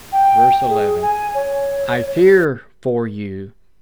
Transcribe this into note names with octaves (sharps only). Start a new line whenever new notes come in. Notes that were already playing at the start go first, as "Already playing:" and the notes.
G5
G#4
G#5
C#5